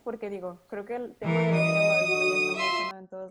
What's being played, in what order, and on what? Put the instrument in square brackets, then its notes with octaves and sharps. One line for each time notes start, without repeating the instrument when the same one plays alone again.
[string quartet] E3 A#3 A#4
[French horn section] F#2 D#5 [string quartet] D#6
[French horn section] D3 F#3 F#4
[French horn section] F4 [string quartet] E5 C6